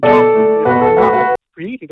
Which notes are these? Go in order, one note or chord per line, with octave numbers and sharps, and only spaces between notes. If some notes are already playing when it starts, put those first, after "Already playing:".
B2 A4 D5
A3
B2 F#4 B4
A4
A3 F#4 B4
F#4 B4